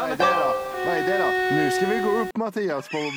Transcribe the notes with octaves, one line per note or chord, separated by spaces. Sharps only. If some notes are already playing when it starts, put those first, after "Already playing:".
G4 C5 G5
F#4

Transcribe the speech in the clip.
Vad är det då? Vad är det då? Nu ska vi gå upp Mattias på,